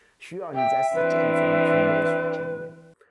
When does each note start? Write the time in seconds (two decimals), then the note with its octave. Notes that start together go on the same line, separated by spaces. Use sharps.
0.55 E5 G5
0.95 E3 C4 D4 B4